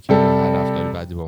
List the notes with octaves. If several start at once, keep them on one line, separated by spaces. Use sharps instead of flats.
C3 G3 A4